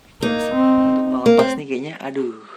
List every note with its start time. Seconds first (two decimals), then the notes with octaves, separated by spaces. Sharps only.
0.22 A#3 D#4
0.55 C4
1.26 A#3
1.39 C4